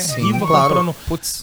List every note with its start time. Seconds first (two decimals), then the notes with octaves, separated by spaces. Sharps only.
0.09 D#5
0.20 D6
0.32 G5
0.44 C#6